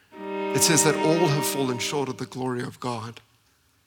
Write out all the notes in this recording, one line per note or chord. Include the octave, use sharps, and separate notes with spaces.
G3 D#4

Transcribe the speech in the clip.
It says that all have fallen short of the glory of God.